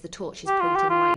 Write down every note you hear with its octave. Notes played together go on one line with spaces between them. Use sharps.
G4
F4
G4
F4